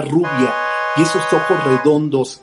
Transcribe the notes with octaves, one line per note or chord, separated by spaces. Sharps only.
B4 C#5 D#5 G#5 C6